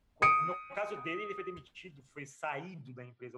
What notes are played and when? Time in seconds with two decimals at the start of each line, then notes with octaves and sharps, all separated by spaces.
0.22 D#6 C#7 D7